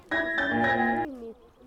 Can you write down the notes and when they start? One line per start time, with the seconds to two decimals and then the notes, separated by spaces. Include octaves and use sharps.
0.11 E4 G#6 A#6
0.38 G6 A6
0.51 A#2
0.64 G#6 A#6